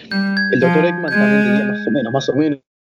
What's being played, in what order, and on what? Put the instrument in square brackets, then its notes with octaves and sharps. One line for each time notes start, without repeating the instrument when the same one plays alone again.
[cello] G3 [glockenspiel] G6
[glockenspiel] G#6
[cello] F3
[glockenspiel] G6
[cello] G#3 [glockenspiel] G#6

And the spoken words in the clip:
El Dr. Eggman también diría más o menos, más o menos,